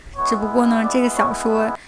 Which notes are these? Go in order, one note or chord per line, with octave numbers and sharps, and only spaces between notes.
G#3 B3 E4 C#5 C#6
D5 D6
C#5 C#6